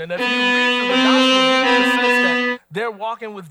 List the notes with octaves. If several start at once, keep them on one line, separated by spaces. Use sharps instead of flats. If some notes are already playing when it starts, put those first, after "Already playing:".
B3
C4
B3
B3